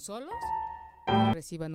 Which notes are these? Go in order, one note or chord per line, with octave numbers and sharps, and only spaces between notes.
A#5
A5
A2 G3 G5